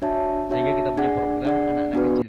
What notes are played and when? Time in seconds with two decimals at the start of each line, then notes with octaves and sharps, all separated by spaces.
0.02 D4 F#4 C#5 E5 A5
0.50 D4 F#4 C#5 E5 A5
0.98 D4 G#4 D5 F#5
1.45 D4 G#4 D5 F#5
1.93 B3 D4 F#4 B4